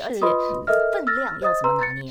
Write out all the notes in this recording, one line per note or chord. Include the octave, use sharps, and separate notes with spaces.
F4 B4 D#5 B5 C6 D#6
A4 A#4 D#5 E5 F6
E6 F6 A6 A#6
C5 D#5 D#6 A6
B4 A#5 C6 E6
A6 C#7